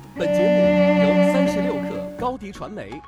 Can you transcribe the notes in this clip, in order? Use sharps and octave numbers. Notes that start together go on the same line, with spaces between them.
F#3 D4